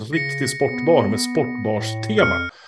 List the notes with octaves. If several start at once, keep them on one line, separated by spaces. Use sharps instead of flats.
C#3 A#6 C#7
B3
A2
F2 F6 C#7